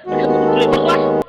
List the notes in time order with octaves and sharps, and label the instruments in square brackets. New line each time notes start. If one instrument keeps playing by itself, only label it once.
[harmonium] D#2 D#3 G#3 B3 F#4
F#4
A4
C#5
C#5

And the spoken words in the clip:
كم قلت لي بالراحة.